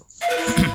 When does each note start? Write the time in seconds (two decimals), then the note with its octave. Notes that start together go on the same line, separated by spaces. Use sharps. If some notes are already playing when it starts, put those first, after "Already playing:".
0.22 F5
0.30 B4
0.38 E4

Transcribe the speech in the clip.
loh.